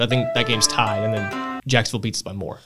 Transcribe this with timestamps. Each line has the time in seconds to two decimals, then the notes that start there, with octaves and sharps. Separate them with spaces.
0.11 E5
0.36 A4
0.52 D3
0.87 E5
1.16 G4
1.31 C4 F#4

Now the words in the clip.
I think that game's tied, and then Jacksonville beats us by more.